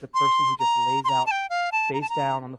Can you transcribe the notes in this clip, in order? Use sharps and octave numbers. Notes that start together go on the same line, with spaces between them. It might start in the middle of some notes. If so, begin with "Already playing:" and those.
C6
A#5
C6
A#5
A5
G5
F5
A5
A#5
A5
A#5